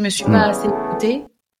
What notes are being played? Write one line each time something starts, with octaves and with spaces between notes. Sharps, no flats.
C#3 E3 G3 B3 G4
A3 A4